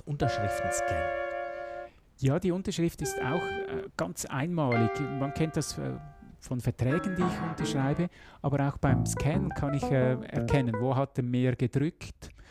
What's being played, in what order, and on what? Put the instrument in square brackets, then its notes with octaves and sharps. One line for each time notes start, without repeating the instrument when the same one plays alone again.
[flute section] F4 C#5 D5 F5
[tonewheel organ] G4 [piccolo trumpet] G5
[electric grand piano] G4 F5 C7
[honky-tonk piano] D#3 C#4 C#5 E6 G#6
F1 C#2 G#2 D#3 F#5 C#6
A2 D#3 E3 A3
G1
[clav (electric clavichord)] A1
B4
C#2
G5
E5
B3
A3
A#2
A#4
B4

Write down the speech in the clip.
Unterschriftenscan. Ja, die Unterschrift ist auch äh, ganz einmalig. Man kennt das äh, von Verträgen, die ich unterschreibe, aber auch beim Scannen kann ich äh, erkennen, wo hat er mehr gedrückt,